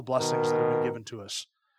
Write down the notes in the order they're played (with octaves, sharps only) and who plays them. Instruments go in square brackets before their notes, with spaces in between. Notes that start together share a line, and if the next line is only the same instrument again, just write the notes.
[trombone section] B2 D#3 A#4